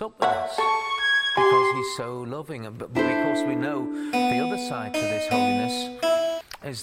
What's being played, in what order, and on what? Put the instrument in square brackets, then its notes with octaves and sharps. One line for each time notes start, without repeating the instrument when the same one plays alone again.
[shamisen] C#5 E5 F#5
[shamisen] A4 [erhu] C#6
[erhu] G#6
[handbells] G4 [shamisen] G#5 [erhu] C6
[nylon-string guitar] D4 E4 A4 C5
[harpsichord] B3
D#4
B3
E4